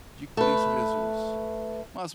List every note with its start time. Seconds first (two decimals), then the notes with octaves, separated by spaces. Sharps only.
0.37 A3 B4